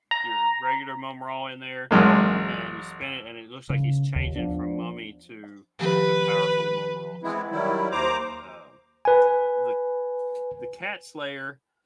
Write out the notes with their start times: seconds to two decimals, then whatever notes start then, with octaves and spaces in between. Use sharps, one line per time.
0.11 A#5
1.91 A1 F#2 G#3 A#3
3.70 C#3
4.16 D#2
4.36 F3 B3 D4
5.79 D#3 F3 G4 B4
7.23 E3 G#3 B3 C4 E4
7.51 D#3 F#3 G3 E4
7.91 D#2 C5 A#5 D6
9.05 B4 G#5